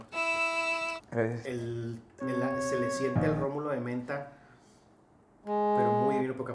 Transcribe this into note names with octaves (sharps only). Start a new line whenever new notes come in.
E4 E6
C3 C#5
A#1 D#3
G#3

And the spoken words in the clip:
está. Eh, El, el- se le siente el rómulo de menta, pero muy bien, porque